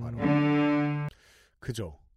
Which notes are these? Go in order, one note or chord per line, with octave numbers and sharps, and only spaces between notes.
D3